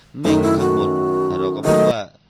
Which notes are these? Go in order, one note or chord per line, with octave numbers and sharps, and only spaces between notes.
F#2 D#3 A3 D#4
E4
F#4
D#3 F#3 A3 D#5